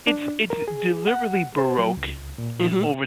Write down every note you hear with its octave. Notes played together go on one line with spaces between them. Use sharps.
D4
A#4
G#4
F#5
C5
F#3
C#2
A#2